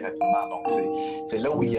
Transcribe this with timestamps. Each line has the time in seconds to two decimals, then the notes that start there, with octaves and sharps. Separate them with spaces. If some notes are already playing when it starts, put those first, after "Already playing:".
Already playing: A#3 D#4 A#4
0.21 F5
0.65 A#3 D#4 A#4 G5
1.53 A#2 G3 A#3 F4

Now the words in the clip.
rapidement. Donc c'est là où il